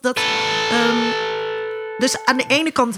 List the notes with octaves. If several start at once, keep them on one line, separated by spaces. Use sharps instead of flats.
A4 B4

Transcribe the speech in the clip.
dat, ehm, dus aan de ene kant